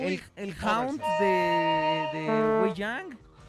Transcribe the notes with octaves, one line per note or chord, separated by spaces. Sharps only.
D#5 A#5
A3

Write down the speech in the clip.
El, el Hound oversize. de, de Wei Yang.